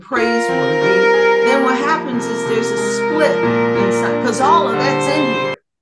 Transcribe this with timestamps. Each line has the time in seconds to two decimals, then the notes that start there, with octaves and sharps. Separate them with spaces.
0.16 F4 A#4
0.49 C4
0.81 G3
1.14 G#4
1.47 A#3
1.80 F3
2.12 C3 A#4
2.46 C3
2.78 G#3
3.10 F3
3.43 A#2
3.75 A#2
4.09 D4
4.41 G3
4.73 D3 C5
5.07 G#4